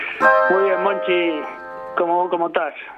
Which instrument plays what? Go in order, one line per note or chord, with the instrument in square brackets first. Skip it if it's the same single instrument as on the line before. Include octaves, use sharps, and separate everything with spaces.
[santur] A4 C5 D#5 G5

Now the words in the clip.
Muy bien, Monchi, ¿cómo, cómo estás?